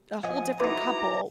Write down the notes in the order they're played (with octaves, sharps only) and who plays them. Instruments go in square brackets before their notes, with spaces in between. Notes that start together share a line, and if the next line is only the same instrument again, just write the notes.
[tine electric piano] F3 G#5 [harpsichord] D#5 F#5
[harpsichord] D#4 B4 [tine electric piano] E4 F#4 [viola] A#5 [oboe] D6